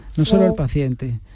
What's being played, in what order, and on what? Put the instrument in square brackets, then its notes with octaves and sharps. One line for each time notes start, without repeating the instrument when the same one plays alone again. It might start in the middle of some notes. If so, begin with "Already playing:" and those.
[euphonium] A3